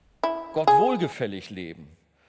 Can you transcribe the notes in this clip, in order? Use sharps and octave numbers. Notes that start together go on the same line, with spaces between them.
E4
G#4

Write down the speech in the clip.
Gott wohlgefällig leben.